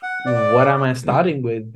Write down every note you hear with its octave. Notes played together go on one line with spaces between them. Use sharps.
F#5
D5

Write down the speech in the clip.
what am I starting with?